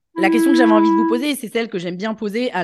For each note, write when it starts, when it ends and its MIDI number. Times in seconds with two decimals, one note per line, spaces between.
0.16 1.21 64